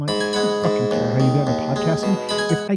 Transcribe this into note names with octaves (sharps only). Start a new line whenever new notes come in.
G#2 B5
G#5
G#3 F#5 B5
G#2
D#2
D#3
D#2
G#3
B2
G#3 B5
G#5
F#5